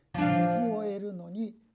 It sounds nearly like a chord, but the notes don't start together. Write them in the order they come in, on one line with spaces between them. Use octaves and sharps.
F3 D4 F4